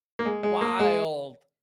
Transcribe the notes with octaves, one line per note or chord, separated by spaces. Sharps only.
A#3
G#3
G#3
A#3
G#3